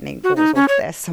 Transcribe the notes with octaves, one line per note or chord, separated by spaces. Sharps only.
F#4
D#4
C#4
C#5